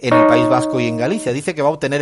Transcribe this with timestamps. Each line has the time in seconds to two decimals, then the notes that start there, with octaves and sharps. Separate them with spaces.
0.11 D#4 C#5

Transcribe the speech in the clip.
en el País Vasco y en Galicia. Dice que va a obtener